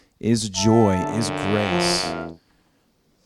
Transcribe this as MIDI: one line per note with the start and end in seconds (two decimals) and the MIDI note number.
0.56 1.15 76
0.56 1.15 81
1.00 2.31 42
1.00 1.53 50
1.30 1.74 77
1.30 1.74 79
1.69 1.94 53
2.02 2.30 40
2.02 2.25 65
2.02 2.25 76
2.02 2.25 77